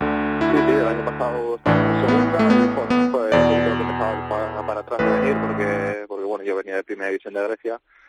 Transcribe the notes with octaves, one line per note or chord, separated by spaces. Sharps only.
D2 D3
E4
F#4
E4
A1 A2 E3 D4
B3
A3
B3
B3
E2 B2 D5
A1 A2 E3 B4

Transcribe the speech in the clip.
Sí, sí, el año pasado estábamos en segunda y bueno, fue un poquito lo que me echaba para, atrás de venir porque, porque bueno, yo venía de primera división de Grecia,